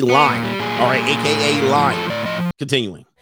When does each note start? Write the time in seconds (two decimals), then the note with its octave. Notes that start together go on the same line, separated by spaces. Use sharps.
0.10 B3
0.27 A#2
0.43 G3
0.60 A#2 G#4
0.76 G3
0.93 A#2
1.09 A#2
1.26 A2
1.43 A#3
1.60 A2
1.77 F3
1.93 A2 A4
2.09 A2 D5
2.25 F3 D#5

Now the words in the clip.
lying. All right, AKA lying. Continuing.